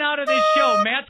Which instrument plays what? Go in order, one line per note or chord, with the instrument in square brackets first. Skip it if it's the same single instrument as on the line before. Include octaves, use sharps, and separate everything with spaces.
[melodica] D#5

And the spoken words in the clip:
out of this show, Matt's